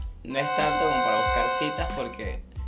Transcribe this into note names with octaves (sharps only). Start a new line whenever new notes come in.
C5 F#5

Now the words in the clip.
no es tanto como para buscar citas porque,